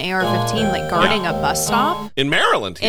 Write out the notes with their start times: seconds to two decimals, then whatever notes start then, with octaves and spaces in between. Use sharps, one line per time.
0.20 A#2 G#3 D4 G#5
0.56 D#2 G5
0.94 D3 G#3
1.29 D#2
1.67 D3 G#3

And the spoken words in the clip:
AR-15, like guarding Yeah. a bus stop In Maryland, here.